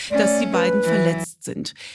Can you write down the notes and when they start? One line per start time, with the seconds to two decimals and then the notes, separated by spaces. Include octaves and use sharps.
0.11 A3 C#4 D5
0.53 B4
0.85 E3 F#3